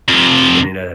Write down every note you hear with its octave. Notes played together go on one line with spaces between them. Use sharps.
F2 C3